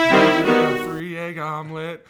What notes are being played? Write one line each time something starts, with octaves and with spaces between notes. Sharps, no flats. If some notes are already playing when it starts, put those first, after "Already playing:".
Already playing: E4
D#3 G3 C4
D#3 G3 B3 F#4